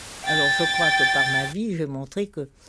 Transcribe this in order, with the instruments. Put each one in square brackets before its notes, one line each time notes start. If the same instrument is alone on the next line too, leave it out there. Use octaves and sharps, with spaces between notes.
[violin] G5 A6